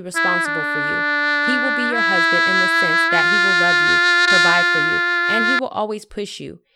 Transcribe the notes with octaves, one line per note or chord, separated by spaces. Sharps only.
E4
D4
E4
F4
F4